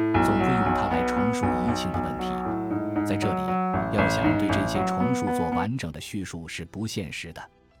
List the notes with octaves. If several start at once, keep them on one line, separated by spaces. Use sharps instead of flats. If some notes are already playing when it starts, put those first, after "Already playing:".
Already playing: A2
B1
F#3
B1
B3
B3
B1
B1
B1
F#3
A2
G#2
G#2
F#3
F#3
A1
A1
G#2
A1
F#3
B3
B3
B3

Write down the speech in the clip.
总会用它来重述移情的问题。在这里，要想对这些重述做完整的叙述是不现实的。